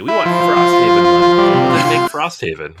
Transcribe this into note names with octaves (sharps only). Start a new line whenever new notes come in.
E4
F3
F4
F3
F4
F3
F4
F3
G3
C3
F4
F4